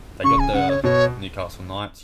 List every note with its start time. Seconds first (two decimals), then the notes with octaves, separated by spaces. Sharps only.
0.24 C#3 C#6
0.39 G#5
0.53 C#3 F#5
0.69 C#5
0.84 B2 C#5